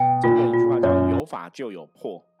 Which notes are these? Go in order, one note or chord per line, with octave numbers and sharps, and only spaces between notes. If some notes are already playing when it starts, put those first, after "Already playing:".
Already playing: B2 G5
A#2 F4
F4
F#2 C#5